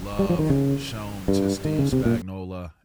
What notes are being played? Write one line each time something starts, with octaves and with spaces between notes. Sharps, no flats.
G3
F3
D#3
C#3
G2
D#3
C#3
C3
A#2